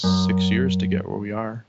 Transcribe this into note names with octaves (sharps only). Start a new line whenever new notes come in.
F#2